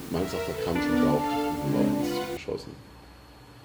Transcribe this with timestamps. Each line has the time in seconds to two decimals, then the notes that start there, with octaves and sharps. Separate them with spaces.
0.11 A#4 E5
0.45 A4 B4
0.75 B3 D4 A#4 D5
1.08 A4 F5
1.57 C#3 G#3 C4
1.91 F4 B4 F#5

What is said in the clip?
meines Erachtens kamen schon da auch die Kugeln auf uns zugeschossen.